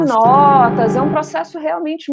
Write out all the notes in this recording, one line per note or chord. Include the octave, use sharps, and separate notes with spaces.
D3 F3 G3 G4 G#4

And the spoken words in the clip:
Nossa. notas, é um processo realmente